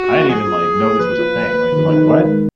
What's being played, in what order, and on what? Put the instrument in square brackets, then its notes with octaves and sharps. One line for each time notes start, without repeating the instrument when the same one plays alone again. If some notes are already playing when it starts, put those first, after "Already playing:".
Already playing: [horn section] F#4
[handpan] A#3
[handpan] F3 [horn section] G#4
[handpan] F4
F3
A#3
[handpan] F3 [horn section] B4
[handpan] F4
F3
A#3
D#3
D#4
A#4
G#3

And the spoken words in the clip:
I didn't even like know this was a thing. Like, I'm like, what?